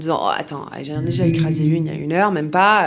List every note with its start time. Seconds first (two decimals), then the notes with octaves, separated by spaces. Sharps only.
0.95 C3
1.05 A#2
1.14 C3
1.23 E3
1.32 D#3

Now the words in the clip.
disant, oh, attends, j'en ai déjà écrasé une il y a une heure, même pas,